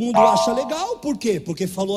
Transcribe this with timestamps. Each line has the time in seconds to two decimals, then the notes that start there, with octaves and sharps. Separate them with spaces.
0.14 E5 F#5 G#5 A#5 C6 D6